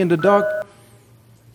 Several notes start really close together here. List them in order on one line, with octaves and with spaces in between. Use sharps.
E6 F#6 D#5 D5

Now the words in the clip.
in the dock.